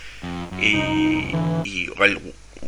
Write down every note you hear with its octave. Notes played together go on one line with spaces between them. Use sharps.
F2
F#2
F1 C2 D#4
G#1 D3 E3